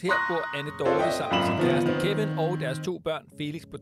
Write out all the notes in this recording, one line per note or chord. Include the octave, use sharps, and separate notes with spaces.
A#5 C6 C#6 D#6 F#6 A#6
C4 D4 F4 A4 C5 C#5
D#5 E5 G5
G#1 F#2 A#2 B5 E7 F#7
D#3 F3 B3
D#3 C4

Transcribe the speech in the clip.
Her bor Anne Dorte sammen med sin kæreste Kevin og deres to børn, Felix på